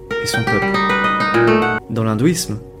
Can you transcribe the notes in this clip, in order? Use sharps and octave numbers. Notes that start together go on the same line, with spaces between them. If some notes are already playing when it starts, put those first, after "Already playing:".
A#4
G5
G4
G3
D#4
B4
D#5
D#4
A#2
A3
F#5